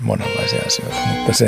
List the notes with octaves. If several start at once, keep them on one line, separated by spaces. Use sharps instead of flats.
A#4 C5
B1 F#5 G5 C6 G#6